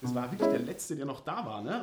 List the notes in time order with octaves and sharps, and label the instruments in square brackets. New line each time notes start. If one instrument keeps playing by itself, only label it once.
[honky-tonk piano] B2
G#3 C#4 E4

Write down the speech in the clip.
Es war wirklich der Letzte, der noch da war, ne?